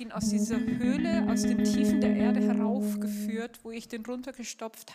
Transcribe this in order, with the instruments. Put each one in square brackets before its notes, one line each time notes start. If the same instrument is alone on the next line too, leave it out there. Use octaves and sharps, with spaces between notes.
[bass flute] F#3
[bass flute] G#3 [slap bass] A3
[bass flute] A3 [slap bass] B3
[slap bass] B3
[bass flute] G#3 [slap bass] B3
[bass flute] F#3 [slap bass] B3
[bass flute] G#3
[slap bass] B3
B3
B3
B3
B3
B3
B3
B3